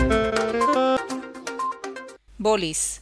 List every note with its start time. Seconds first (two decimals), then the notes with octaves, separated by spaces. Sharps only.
0.10 A3
0.32 A3
0.54 A#3
0.67 D4
0.76 C4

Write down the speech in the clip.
Բոլիս